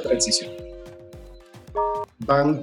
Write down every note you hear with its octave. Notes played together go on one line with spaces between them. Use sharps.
F4 C5 D#5
G#4 D#5 A#5 D6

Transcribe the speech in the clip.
transición? van